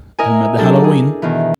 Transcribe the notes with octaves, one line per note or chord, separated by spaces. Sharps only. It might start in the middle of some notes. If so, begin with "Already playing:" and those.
E4 A#4 D#5 G#5
F#3 D4 G4 A4 A#4
G#4
B2 D#3 E3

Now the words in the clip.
el mes de Halloween,